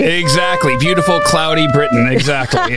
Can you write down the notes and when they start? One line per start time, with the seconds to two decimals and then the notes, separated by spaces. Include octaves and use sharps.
0.23 C5
0.86 D5
1.49 E5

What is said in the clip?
Exactly. Beautiful, cloudy Britain. Exactly.